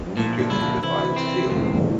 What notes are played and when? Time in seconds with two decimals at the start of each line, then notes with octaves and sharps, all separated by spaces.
0.17 A#2 F3 A3
0.39 D3 F3
0.50 G3 E4
0.61 D3 F3
0.83 C3 E3 E4
1.16 C4
1.50 E2